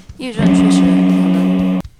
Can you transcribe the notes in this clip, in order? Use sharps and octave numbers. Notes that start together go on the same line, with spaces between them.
F3 F#3 A3 C#4